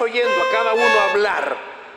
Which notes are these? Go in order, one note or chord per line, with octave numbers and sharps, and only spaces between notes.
C5
C#5 A5